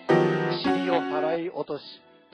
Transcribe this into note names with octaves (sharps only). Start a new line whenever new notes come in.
D#3 F3 F#3 B3 G4 D#5
C#4 F#4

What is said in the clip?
塵を払い落とし、